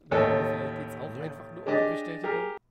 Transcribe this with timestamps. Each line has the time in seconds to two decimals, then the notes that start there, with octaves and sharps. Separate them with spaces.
0.11 A1 D#2 A3 A4 D#5
1.66 G#3 D4 G4 D5 D#5
2.24 G4 G#4 A#4